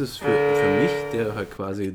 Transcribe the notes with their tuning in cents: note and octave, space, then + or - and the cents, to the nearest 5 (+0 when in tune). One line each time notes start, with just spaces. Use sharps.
D3 -35 A#4 +0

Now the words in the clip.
ist für, für mich, der halt quasi